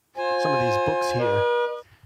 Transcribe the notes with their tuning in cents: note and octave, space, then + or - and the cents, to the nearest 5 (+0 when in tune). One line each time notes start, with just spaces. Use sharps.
F4 +30 C5 +25 G#5 +0
B4 -45 D#5 -45